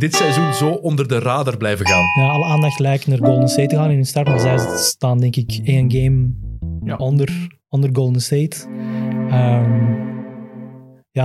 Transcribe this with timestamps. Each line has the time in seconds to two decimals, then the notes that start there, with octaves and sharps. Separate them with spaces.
0.13 G4 C#5 D5
1.86 G#5 B5 A#6 D7 D#7 F7
3.20 C4 D4 D5 E5
4.26 F2 A2 B4
5.48 A2
5.67 E3
5.82 A2
5.96 G1
6.43 A1
6.62 E2
6.82 A2
6.99 C3
7.29 F3
8.59 C3 A3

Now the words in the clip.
dit seizoen zo onder de radar blijven gaan. ja, alle aandacht lijkt naar Golden State te gaan in hun start, maar zij staan denk ik één game Ja. onder, onder Golden State. Ehm, ja,